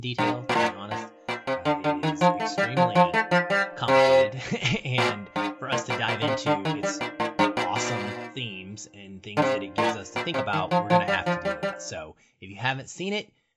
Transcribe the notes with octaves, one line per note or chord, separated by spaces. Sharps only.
G2
A#2
A2
A2
A#2
C3
D3
D3
D#3
F3
A3
G3
F3
F3
A3
F3
G3
C3
A#2
G2
A2
A#2
A#2
D3
C3
D3
D#3
G3
A#2
A2
G2
A#2
A#2
D3
C3
A2
A#2
C3
D#3
F3
F3
G3
F3
G3
G3